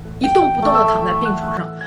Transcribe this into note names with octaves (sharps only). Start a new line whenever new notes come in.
G5
A3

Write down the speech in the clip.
一动不动地躺在病床上，